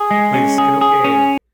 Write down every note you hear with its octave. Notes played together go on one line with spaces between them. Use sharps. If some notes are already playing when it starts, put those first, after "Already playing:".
Already playing: G#4
G#3
C#4
G#4
G#4
C#4